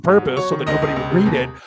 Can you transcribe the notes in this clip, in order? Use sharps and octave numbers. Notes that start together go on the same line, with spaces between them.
G#2
F#3
F#3 C#5 C#6
D#3
C#2 D#5 D#6
C#2
C#2
C3
D#2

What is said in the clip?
purpose so that nobody would read it